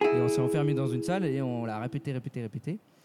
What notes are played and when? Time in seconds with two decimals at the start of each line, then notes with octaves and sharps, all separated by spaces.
0.01 E4 G#4